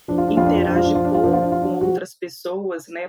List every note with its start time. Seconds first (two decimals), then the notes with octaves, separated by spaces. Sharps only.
0.08 F3 D4
0.18 F4
0.28 D4
0.37 F2 F4
0.46 D4
0.56 F4
0.65 F3 D4
0.76 F4
0.85 D4
0.95 F3 F4
1.05 D4
1.14 F4
1.24 F3 D4
1.33 F4
1.42 D4
1.52 F3 F4
1.62 D4
1.81 F3 F#4